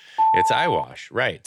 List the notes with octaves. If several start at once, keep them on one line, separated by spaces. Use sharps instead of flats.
A5